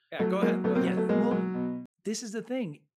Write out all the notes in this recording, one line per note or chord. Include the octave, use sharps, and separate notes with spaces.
F#3 A3
F#3 G#3 A#3
F#3 A3 B3
A#3 C4
F#3
A3
B2 G#3 A#3
F#3
B2